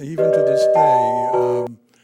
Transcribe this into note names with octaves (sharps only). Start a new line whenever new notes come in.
G4 B4 D5 D#5
D5
D#5
D#5
G5 A5
F#4 B4 D5 G#5 A#5